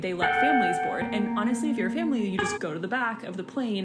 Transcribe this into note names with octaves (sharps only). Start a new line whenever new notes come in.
A4 F#5 G5
A#3
G#4 D6